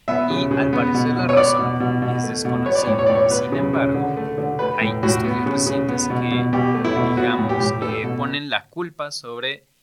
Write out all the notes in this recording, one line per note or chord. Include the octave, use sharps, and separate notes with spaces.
B3 E5
C#3
C#3
B3
B2
B2
C#5
B3 D5
B2
B2
B2
A3
B2
B3 C#5
D5
C#5
A2
C#5
A2 D5
C#5
B3 B4
C#3
C#3
D3
A3
D3
A3 B4
A2
A2 F#4
B3
C#3
C#3
B3
B2
B2
B2 G4
A3
E4
B2
B3 F#4
A2
G4
A2
A3 A4
B2